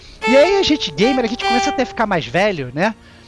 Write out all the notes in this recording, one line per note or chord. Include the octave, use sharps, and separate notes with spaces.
A4
G4
G4